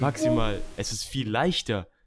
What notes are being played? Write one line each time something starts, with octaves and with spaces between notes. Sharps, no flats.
D#4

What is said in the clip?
maximal, es ist viel leichter.